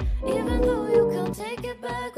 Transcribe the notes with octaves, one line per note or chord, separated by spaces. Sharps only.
C#3 E3 G#3 B3 D#4 C5
B4
D#2 D3 G3 A#4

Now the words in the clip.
even though you can't take it back.